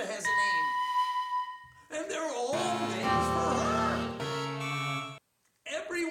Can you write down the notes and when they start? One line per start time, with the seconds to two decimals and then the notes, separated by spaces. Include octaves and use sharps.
0.25 B5 A#6
2.53 A2 C#3 F4 A4
3.03 E2 A#2 G3 C4 A4
3.52 A#3
4.20 C#3 A3 A#4 E5
4.60 C#6 D6 E6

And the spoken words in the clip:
has a name. And they're all names for her. Every